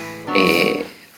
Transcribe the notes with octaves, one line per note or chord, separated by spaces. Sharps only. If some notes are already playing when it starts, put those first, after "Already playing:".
Already playing: A2 E3 G#3 B4
F#3 B3 D4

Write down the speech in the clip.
Eh,